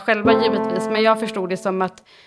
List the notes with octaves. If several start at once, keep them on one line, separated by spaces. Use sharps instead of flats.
A3 C4 A4 C5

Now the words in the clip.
själva givetvis, men jag förstod det som att